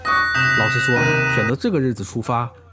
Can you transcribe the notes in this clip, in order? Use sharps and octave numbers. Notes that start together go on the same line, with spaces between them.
C#6 D#6 F#6 A#6
C3 D#6 G6 B6 E7
D#2 C3 A#4 D#7